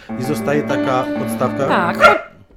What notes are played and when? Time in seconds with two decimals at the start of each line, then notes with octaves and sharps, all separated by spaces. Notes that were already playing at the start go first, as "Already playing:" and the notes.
0.09 A2
0.24 A2
0.40 G3
0.55 A2
0.69 D4
0.85 D4
1.00 D4
1.15 A2
1.31 A2
1.46 D4
1.61 G3
1.76 A2
1.91 A2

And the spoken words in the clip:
i zostaje taka podstawka. Tak,